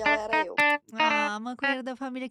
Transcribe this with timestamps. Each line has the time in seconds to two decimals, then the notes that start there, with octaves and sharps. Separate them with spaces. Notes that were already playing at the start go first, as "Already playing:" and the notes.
0.06 D4
0.33 D#4
0.58 D4
1.00 D#4
1.10 D4
1.64 C#4